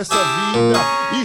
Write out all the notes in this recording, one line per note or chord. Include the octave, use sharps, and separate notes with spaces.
E4 G4 G#4 E5 A5
A#2
C#4 G#4 A#5 C#6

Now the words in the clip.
essa vida. E